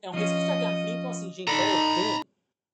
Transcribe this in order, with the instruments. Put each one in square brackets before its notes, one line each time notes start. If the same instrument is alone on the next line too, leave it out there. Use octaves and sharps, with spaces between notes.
[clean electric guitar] F3 C#4 [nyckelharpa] D#5
[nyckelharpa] D#4 [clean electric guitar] A4 D5 [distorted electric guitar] A#5 B5